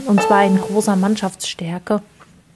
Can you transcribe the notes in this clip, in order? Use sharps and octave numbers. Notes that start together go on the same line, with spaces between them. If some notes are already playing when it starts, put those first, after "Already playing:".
A4 A5